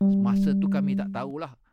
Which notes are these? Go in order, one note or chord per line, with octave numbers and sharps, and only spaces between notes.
G3